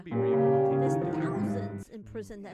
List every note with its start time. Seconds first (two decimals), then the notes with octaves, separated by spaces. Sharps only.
0.11 A#2 G3 A#3 C#4 G4 A#4
0.33 C#3
0.71 C#3
0.86 D#3
1.01 F3
1.13 D#3
1.24 C3
1.35 G#2
1.46 G2